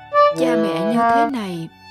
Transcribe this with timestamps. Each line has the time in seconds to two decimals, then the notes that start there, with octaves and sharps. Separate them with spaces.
0.14 D5
0.34 E3
0.93 A#3